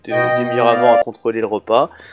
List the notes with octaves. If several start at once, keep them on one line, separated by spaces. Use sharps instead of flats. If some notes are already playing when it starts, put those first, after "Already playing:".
B2 D#5 G5
B2
B2
B2 D5 F5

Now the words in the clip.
de- demi-heure avant à contrôler le repas,